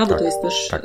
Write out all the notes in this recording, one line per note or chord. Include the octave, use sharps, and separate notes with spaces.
G4 A#4 D5 F5
G5
A#5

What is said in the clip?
Bo tak, to jest też tak.